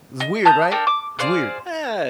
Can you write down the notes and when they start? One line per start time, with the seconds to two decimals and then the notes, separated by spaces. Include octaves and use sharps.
0.20 D#5
0.45 A5 A#5 D#6 G6
0.71 D4 A4 A#4 G5
0.87 D6
1.19 G#4 C5 D5 F5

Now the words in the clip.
it's weird, right? It's weird. Eh,